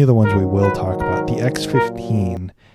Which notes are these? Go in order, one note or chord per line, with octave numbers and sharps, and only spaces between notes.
G#2 D#3 F#3 A#4
B4
A#4
A#2 F#3 A#4